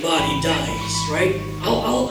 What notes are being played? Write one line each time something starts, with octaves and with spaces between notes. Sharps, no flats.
G#1 G#2 E3 B5
G#1 G#2 E3 B5
C#6
B5
G#1 G#2 D#3 C#6
G#1 G#2 D#3